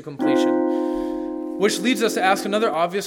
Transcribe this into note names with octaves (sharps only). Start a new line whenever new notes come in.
C4 D#4 F4 C5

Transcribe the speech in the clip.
completion. Which leads us to ask another obvious